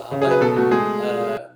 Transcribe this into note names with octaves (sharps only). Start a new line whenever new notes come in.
C#3
G#4
F#3 B4
B2 A4
A3 F#4
G#3 G#4